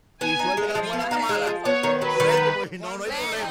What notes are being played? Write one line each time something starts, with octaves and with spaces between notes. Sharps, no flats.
B3 G#5
D#4
G#3
F3
B3 F5
D#4
G#3
F3
B3 C#5
D#3
F#3 B4
D#3
B3